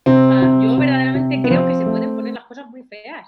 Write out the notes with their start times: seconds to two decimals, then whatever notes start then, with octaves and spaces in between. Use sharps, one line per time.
0.06 C3 C4
0.42 C3
0.78 C3
1.15 C3
1.44 B3
1.50 F3 C4
1.86 A3